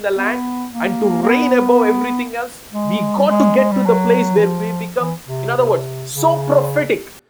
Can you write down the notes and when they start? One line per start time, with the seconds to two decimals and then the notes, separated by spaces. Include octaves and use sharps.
0.15 B3
0.72 A#3
1.22 A#3
1.29 B3
2.72 G#3
3.17 G3
3.29 G#3
3.57 G#3
3.72 G3
3.86 F#3
4.37 E3
4.43 F3
5.00 E3
5.28 C3
5.57 C3
6.14 C#3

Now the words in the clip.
the land and to reign above everything else, we got to get to the place where we become, in other words, so prophetic